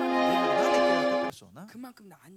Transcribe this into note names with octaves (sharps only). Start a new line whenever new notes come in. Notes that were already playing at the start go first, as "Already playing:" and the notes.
Already playing: C4 F4 G#4
D#5
D5